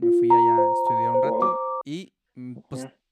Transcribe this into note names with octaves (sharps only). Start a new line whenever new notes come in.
F4
A#5
C5
A#5
C5
D6